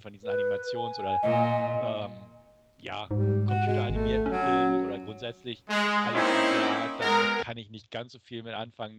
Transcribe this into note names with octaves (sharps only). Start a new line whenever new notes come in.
B4
G#5
A#2 D#5
G#2 G3
F#4
G#3
G#1 A3
F#3 C#4
G#3
A#3 C4 C#4 D#4 E4
G#3 B3 A#4